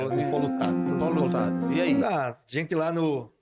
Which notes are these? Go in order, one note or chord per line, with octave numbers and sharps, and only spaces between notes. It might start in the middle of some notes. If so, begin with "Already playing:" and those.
F4
C4
F3
F3
F3
C4
A#3
C#4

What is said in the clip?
impolu- impolutado, todo Impolutado. E aí? Tá, gente lá no.